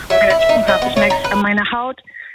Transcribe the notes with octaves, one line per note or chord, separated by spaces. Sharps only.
F#3 E5
E4
E5
D#4
C#4 D#5
B3
A3 C#5
D#4
B4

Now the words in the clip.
meinen Sprung habe. Ich merke es an meiner Haut.